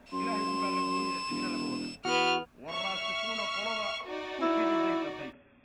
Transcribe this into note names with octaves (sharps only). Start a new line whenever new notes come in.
F#2 C6 E7
E1
E2 B3 F#4 F6
E5 C#6 F6
D#4 F#4 D5
E4